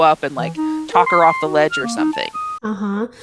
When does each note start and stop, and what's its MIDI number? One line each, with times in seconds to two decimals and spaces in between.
0.37 0.51 52
0.57 0.85 63
0.93 1.06 70
1.06 1.20 84
1.21 1.41 84
1.45 1.65 66
1.71 1.83 89
1.83 1.96 58
1.98 2.13 63
2.13 2.27 81
2.34 2.56 87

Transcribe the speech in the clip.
up and like talk her off the ledge or something. Uh-huh.